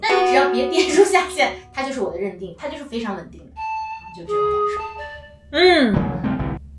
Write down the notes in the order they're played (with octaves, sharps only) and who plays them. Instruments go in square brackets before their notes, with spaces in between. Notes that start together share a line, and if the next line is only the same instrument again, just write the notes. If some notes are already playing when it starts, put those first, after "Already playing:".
[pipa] B3 [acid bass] F#4
[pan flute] A5
G#4
A5
D5
[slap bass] C2 C#3 F#3 A#3
D2 G3 A3 C4
G1 C2 C3 G3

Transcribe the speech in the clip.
但你只要别跌出下限，它就是我的认定，它就是非常稳定的，就这种感受。嗯